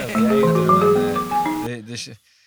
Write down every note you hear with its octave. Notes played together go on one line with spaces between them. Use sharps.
A3
G#4
E3
F#4
F#3
G#4
B3
D6
G#5
D#4